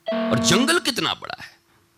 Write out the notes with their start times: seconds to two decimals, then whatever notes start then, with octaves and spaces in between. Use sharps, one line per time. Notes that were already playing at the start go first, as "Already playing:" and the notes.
0.08 A#3 E5